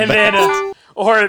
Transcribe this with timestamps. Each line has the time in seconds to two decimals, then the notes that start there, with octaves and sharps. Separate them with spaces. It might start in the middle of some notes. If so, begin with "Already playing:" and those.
0.17 D4
0.32 E4
0.39 G4
0.48 D4